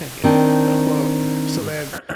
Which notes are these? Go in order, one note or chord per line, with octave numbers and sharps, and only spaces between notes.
D#3 C4 D4